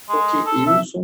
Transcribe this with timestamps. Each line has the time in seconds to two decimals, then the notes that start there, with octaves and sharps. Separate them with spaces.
0.09 G#3
0.46 A4
0.67 E5